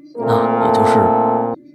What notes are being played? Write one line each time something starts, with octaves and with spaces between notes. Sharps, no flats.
A#2 A3 A#3 C4 A#4
A3 A4